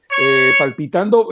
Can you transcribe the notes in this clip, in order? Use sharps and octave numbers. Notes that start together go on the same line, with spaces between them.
C#5